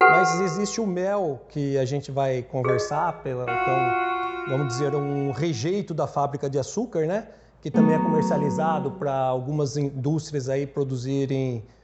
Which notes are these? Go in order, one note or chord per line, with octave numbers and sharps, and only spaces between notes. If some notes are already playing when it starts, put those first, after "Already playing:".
G4 A4 B4 C5 F#5
G#4 D#5
F4 F#4
F#3 A3 B3